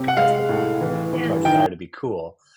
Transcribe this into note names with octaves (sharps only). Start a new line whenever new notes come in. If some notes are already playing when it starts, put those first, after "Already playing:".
Already playing: C3
F#5
G#3 F5
A2
E3
E3
D#3 G5